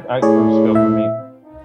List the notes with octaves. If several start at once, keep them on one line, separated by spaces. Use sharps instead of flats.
A2 G#4 C#5 D5
A#2 E5